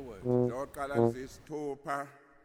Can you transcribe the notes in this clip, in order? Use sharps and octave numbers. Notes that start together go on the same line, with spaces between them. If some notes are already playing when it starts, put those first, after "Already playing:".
B2
A#2